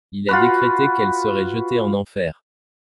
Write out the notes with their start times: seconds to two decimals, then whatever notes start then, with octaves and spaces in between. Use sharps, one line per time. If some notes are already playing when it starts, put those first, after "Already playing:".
0.29 F4 F#4 B4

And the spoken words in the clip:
il a décrété qu'elle serait jetée en enfer.